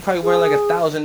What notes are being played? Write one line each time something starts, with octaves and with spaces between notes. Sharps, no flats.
G#4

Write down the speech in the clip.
probably wearing like a thousand